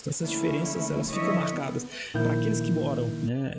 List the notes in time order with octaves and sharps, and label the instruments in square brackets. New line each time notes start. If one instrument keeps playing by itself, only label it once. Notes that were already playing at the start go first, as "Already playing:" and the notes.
[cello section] D3 F3 A3 A#3 C#4 E4
D3 E3 F3 C#5 D#5 E5
B3
[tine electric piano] A#1 D#3 A#3 E4 G6